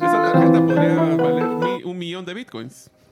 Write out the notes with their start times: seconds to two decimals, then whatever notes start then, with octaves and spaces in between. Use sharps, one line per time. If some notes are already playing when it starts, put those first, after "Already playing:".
Already playing: D4 F4 D5
0.14 A4
0.24 B4
0.34 E3 C4 C5
0.70 C5
0.77 E3 D4 D5
0.97 E4 E5
1.19 B3 B4 B5
1.41 A4 A5
1.62 B4 B5